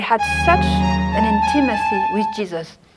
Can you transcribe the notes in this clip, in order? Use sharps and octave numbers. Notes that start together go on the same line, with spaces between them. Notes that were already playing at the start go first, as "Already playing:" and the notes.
D#2 C#3 F#3 G#5
A#5
A5
G#5
A5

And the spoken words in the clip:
had such an intimacy with Jesus